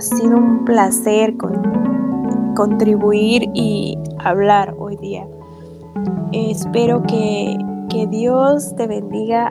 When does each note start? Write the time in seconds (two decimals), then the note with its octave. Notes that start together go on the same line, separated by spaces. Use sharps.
0.12 A#3
0.24 C4
0.37 A#3
1.43 F3
1.54 G3
1.64 G#3
1.74 A#3
1.85 C4
2.24 G#3
2.28 A#3
2.71 G#3
3.01 G3
3.58 D#3
5.96 G3
6.07 F3
6.17 D#3
6.61 F3
6.87 D#3
6.95 F3
7.04 G3
7.47 G3
7.90 F3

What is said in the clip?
sido un placer contribuir y hablar hoy día. Espero que, que Dios te bendiga